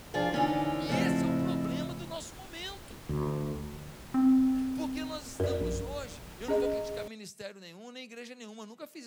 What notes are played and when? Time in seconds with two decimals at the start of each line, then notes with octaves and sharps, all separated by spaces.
0.14 F3 D4 F4 G#4 F5
0.33 D3 E3 C#4 D#4
0.89 F2 A2 C#3 E4
3.09 D2
4.14 C4
5.40 F#2 A#4 D5
5.61 A#1
6.48 C#4 G#4 D#5